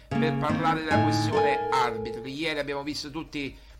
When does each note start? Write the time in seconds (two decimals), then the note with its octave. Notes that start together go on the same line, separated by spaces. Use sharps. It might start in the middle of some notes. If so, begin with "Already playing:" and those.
0.11 C#3 A#3
0.49 D#3 A#3 C4
0.91 A2 D3 D#4 G#5
1.32 A4 A#4 G#5